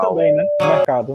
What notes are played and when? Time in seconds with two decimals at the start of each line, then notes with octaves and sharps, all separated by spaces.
0.18 D5
0.60 F#3 A#3 G#4